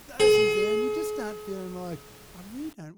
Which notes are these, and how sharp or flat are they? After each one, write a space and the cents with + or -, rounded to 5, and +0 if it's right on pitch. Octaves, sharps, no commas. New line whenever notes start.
G#4 +35